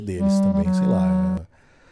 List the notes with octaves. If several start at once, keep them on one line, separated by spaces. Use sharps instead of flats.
G3
G3
F#3